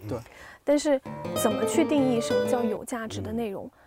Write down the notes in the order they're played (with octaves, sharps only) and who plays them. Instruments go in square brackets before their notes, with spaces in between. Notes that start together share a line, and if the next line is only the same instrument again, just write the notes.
[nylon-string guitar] D2
F3
D#5
C4
A4
A#3
D3
D5
B4
A3
B3